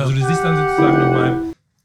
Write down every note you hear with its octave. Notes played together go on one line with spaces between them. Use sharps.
G4 F#5
F1 E4